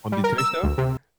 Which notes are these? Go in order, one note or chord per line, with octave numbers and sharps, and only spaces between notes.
G3
A#4
E6
D2
C3